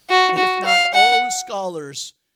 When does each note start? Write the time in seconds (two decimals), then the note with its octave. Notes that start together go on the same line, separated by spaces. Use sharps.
0.10 F#4
0.38 F#4
0.66 F5
0.94 F#5